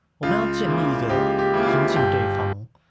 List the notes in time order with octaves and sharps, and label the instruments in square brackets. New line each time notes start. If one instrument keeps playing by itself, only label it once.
[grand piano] C#2 F4
C#3 E3 A#3
C#2 G4
G4
C#3 E3 A#3
F4
E4
G1 G4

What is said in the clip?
我们要建立一个尊敬对方，